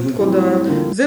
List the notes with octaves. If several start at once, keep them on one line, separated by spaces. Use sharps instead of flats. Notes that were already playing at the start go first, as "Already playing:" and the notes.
A2 E3 G3 C4
D3 F3 A#3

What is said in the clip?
mhm. -huh. Zdaj